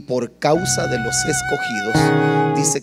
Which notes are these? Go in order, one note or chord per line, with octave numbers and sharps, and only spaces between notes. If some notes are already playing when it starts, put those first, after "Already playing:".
F#1 C2 F#5
B2 D3 D#3 C#4 G#4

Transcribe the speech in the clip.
por causa de los escogidos, dice